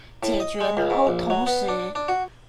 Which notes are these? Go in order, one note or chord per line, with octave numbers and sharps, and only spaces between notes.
A2
D#5
G#3
C#2
G#2
A#1
F#3
B3
D4
D4
F#4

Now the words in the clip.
解决，然后同时